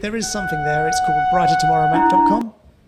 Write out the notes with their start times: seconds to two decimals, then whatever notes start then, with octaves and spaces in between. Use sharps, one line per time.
0.24 F#5
1.93 D4 E4 A#5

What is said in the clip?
There is something there. It's called brightertomorrowmap.com.